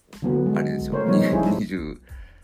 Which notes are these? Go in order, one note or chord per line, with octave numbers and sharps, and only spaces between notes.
D3 F#3 B3
G#3
C#3 A3 A#4 C5 C#5
F3 G3 G#3 B3 D#4 C#5
D4 E4 G#4 C5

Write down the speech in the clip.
あれですよ、23